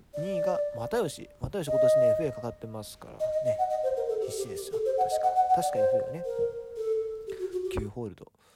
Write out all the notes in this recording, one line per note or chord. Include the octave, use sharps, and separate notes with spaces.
D5
D#5
D#5
D#5
D#5
F#5
D#5
C5
A#4
A4
G4
G4
G4
A4
C5
F#5
D#5
F#5
F#5
F#5
D5
C5
A#4
A4
G4
F#4
F#4
G4